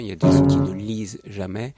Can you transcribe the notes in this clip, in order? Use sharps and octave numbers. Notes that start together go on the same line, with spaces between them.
G1 F#2 C#3